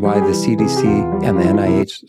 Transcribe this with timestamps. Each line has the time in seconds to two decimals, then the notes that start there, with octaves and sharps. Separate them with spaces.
0.05 G3 G4
0.14 G#4
0.22 G4
0.32 E3
0.58 C3 G#4
0.77 G4
0.86 E2 F4
1.12 G3
1.26 G4
1.35 E3 F4
1.44 E4
1.52 F4
1.66 C3 E4